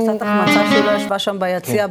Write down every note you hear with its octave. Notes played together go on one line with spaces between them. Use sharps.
G#3
D4
G#3
C#4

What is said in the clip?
זאת קצת החמצה שהיא לא ישבה שם ביציע כן.